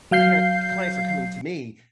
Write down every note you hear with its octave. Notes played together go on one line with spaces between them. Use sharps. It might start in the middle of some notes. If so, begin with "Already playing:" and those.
F#3 F5 G6 C7